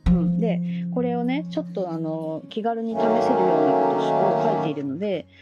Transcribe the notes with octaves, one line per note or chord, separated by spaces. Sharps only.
E3 F3
D#3 F#3 A3 A#3 C#4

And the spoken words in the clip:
うん。で、これをね、ちょっとあの、気軽に試せるようなことを書いているので、